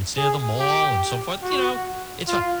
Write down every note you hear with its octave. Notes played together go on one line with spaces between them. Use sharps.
G#4
G4
F#4
F4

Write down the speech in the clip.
It's near the mall and so forth. You know, it's fine.